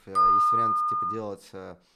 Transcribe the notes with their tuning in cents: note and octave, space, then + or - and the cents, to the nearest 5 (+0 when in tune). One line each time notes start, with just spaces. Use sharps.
D#6 -35